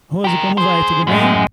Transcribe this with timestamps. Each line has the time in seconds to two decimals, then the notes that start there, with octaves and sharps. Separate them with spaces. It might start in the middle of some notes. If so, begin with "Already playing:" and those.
0.24 G4 A#4
0.58 F2 G#4 C5
1.07 F#2 A2 G#3 G5